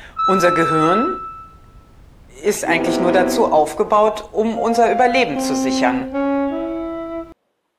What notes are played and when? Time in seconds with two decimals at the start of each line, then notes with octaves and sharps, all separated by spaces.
0.18 E6
2.65 C3 B3 D#4 E4
4.56 F5
5.36 C4
6.14 C#4
6.52 E4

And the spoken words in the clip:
Unser Gehirn ist eigentlich nur dazu aufgebaut, um unser Überleben zu sichern.